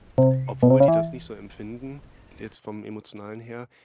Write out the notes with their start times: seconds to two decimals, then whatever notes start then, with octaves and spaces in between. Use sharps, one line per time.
0.18 C3
0.63 B2
0.70 C3
0.80 C#3
0.88 E3